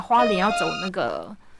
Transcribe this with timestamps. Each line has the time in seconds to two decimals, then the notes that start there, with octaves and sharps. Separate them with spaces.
0.19 D#5 D#6
0.49 F5 F6